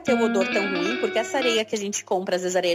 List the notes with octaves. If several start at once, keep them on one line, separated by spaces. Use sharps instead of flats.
A#3
B3
E4
C#4
D4
E4
F#4
D4
E4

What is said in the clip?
ter o odor tão ruim, porque essa areia que a gente compra, às vezes areia